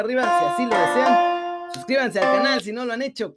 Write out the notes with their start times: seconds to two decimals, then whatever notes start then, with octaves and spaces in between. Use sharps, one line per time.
0.23 F4
0.71 F3 B3 D4
1.06 F4
2.22 C4 D5